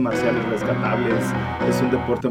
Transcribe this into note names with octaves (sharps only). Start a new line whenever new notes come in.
E3 B3 F#4
C2
B2 G3 C4
C2
B2 G3 C4
E2
B2 F#3 B3
E2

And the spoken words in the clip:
marcial es rescatable, es, es un deporte